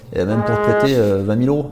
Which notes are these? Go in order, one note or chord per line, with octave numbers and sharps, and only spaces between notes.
G#3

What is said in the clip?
Et même pour traiter 20 euh, 000 euros.